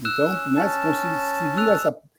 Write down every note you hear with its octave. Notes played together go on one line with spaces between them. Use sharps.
E6 F#6 E7
C#4
C#4 A5
E6 F#6 F7